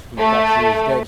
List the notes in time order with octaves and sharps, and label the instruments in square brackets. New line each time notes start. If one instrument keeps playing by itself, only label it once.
[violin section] A3